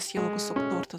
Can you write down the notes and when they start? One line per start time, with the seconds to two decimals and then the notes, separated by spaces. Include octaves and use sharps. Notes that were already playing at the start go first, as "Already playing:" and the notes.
0.17 G#3
0.56 C#4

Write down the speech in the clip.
съела кусок торта,